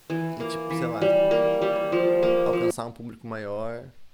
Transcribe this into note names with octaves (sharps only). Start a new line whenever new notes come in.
E3
A#3
E3
G3
A#3
G3
F3
A#3
F3